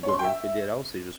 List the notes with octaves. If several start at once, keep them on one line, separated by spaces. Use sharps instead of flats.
C#5
C6
C#6
G5
E5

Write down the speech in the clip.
governo federal, ou seja, os